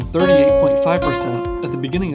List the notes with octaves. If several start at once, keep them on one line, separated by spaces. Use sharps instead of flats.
C#4
F4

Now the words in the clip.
38.5% at the beginning